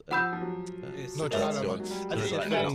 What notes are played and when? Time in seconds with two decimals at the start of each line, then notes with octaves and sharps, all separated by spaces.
0.11 F3 F#5 B5 E6 G6
0.33 F3
0.41 F#3
1.31 G#3 A#4 C#5 E5
1.80 F#3
1.90 G3
2.21 F#3
2.41 G#3
2.51 G3 G4 B4 E5 G#5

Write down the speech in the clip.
Äh, äh, Neutraler. Mann. Also Neutral, in der genau.